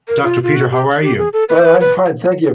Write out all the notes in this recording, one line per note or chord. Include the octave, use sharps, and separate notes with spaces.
A#4
F4
F4
F#4
G4
G4
G#4
A4
B4
C5
B4
B4